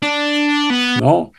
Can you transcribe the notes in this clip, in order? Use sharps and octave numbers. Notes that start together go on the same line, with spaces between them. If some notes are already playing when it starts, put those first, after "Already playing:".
D4
B3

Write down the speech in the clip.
¿No?